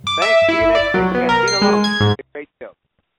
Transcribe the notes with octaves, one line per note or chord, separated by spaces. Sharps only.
D6
E5
E4
D5
F#3
B3
A#4
C7
G#3
G#6
G#2